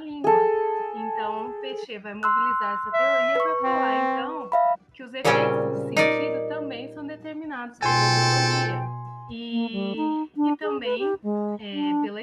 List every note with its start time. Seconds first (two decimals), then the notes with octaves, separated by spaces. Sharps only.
0.24 G#4 A4
2.23 C6 E6 F#6
2.94 E5
3.35 B4 C#6
3.62 C4
4.52 E5 F5 B5
5.25 A#2 C#3 G3 C4 C#4 G5
5.97 D#4 A#4 D5
7.82 G#2 B2 F4 A4 G5 G#5 C6
9.52 A#3
9.72 G3
9.96 D#4
10.37 D4
10.62 G#4
10.84 B4
10.99 G4
11.24 G#3
11.73 D4